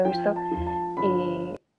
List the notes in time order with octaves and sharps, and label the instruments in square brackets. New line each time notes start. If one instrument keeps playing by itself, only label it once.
[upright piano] F3 [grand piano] G5
[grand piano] A5
[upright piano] F3
[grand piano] A5
[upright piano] G1 [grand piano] B5